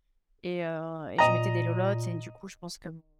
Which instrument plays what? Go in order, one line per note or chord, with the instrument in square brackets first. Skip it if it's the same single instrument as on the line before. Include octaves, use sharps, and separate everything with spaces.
[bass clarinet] A#2 [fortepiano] D#5 A#5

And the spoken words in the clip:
Et, et, je mettais des lolottes. Et du coup, je pense que